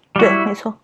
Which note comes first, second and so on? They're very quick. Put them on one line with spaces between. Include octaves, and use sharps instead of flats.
G3 F#4 E4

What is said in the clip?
对，没错。